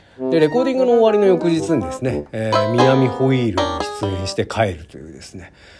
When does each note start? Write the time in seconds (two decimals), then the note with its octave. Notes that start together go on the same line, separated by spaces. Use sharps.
0.18 C3
0.38 A#5
0.56 E4
0.76 F#3
0.88 B3
1.07 G#4
1.24 B3
1.39 D#4
1.55 G2
1.68 E4
1.80 C4
2.05 D2
2.52 B4 C5 E5
2.78 A#3 B3 G#4 C5 G#5
3.57 C#4 D4 A#4 G5
3.80 G#4
4.03 G3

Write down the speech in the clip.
で、レコーディングの終わりの翌日にですね、えー、南ホイールに出演して帰るというですね、